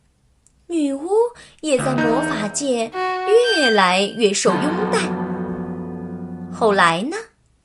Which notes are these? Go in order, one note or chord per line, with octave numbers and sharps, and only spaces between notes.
D2
E2 D#4 G6
F#4
G6
F#2 F3 F#3 B3 A4 C6